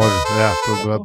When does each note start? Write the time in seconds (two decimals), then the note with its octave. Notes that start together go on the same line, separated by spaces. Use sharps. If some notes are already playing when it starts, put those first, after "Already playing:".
Already playing: B4 D#5
0.24 A4 C5
0.62 B4
0.72 A4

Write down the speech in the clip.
božje. Ja, prebrali Tako.